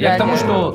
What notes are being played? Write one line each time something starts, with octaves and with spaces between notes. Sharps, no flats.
B2 F#3 A#4
A4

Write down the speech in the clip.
Я к тому, что